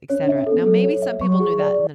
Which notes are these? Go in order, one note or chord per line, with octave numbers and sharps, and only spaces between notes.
C#4 C#5
D4
E5
C#4
A4
B3
F#3 A4
C#5
E5
F#3 C#6
G#4
D5